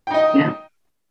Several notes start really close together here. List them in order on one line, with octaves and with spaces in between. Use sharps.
G5 D#4 D#5